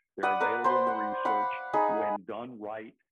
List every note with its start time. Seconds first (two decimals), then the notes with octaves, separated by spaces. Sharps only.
0.23 D5 F#5 B5 D#6
0.40 A#4 B4 D5
0.64 C5 B5 C6
0.87 F#5
1.25 F5 F#5 B5
1.73 D#4 G#4 B5